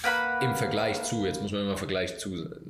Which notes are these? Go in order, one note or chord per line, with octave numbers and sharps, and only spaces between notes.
A#3 B4 F#5 B5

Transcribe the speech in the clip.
im Vergleich zu, jetzt muss man immer Vergleich zu